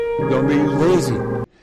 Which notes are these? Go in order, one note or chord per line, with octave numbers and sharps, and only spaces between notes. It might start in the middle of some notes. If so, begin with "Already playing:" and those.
Already playing: A#4
C3 D#3 G3 C#4 G#4
A#2 G#3 C4 G4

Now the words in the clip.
Don't be lazy.